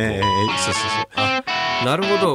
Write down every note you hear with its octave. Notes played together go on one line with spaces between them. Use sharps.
B5
F#3 C#4
A4 C#5
C4
E4 F#4
A3 E4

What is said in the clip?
えー、そうそうそう。なるほど。